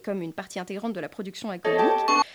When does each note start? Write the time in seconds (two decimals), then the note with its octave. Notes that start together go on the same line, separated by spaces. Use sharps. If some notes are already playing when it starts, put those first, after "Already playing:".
1.64 A4 C#5 D#5
1.78 G4 A5
2.08 D4 B4 A5 C#6